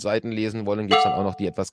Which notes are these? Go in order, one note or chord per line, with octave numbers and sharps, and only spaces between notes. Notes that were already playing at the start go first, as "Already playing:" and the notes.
A4 F5 F#5 D6 E6 F7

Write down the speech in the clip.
Seiten lesen wollen, gibt's dann auch noch die etwas